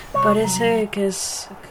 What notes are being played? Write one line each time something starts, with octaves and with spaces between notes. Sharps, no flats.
C2 C#5
F#3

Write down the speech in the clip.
parece que es